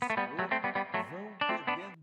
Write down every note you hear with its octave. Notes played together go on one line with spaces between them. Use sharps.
B3
A3
G3 B3
F#3 A3
A3 C4
G3 B3
G3 B3
F#3 A3
D4
A3 C4
B3 D4